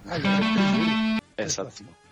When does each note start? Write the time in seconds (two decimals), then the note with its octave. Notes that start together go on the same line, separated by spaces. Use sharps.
0.25 G3
0.42 A3
0.58 G3
0.74 A3